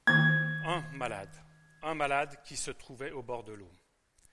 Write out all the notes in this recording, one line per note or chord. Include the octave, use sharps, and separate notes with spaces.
D#3 A#3 G#6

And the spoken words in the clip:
un malade, un malade qui se trouvait au bord de l'eau.